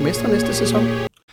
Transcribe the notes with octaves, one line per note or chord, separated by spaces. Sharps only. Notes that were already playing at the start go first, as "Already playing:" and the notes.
Already playing: A#2 G#4 C#5
G4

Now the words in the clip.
mestre næste sæson?